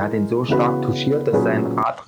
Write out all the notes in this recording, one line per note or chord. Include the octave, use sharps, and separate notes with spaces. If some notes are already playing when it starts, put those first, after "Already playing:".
Already playing: E3 G#3 D#4 A#4
C#3 E3 B3 F#4 B4
A#2 F#3 C#4 G#4 B4